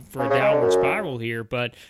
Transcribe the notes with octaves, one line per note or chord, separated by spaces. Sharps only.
C#3
C#3
G#3
D3
F#2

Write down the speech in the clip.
for a downward spiral here, but